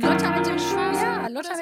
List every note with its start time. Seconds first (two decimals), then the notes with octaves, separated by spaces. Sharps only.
0.03 F#2 D#3 E4
0.36 F4
0.71 G4
0.94 F#4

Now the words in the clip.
Lotta mit dem Sch Ja, Lotta so.